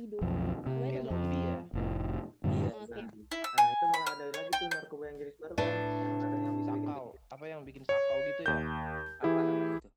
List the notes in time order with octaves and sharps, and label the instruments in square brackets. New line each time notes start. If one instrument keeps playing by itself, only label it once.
[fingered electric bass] B1 F2
C3
F2
F1 A2
F#2 A2 D3 G3
[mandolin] E4
E6
G#5
B5
F6
C#5
G5
G6
[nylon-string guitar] A2 D4 B4 A5
[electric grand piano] C#5
D#2 G6
E3 E4 G4 G#4